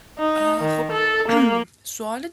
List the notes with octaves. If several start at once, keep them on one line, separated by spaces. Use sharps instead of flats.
D#4
D#3
A4
A#3